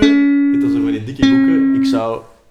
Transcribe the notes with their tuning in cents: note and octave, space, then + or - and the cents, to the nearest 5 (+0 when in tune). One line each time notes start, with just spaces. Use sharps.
C#4 +35
C#4 -45